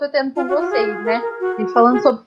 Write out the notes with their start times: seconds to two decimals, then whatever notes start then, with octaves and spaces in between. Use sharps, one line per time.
0.36 F4
0.49 F#4
0.59 F4
0.70 G#4
1.05 A#4
1.23 A#4
1.40 F#4
1.74 F#4
1.92 G#4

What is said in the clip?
tô tendo com vocês, né? A gente falando sobre